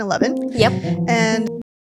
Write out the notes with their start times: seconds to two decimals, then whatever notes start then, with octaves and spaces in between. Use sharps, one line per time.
0.21 A#3 C4
0.58 G#2 C3 F#3
0.84 E3 F3
1.32 A#3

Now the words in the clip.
11. Yep. And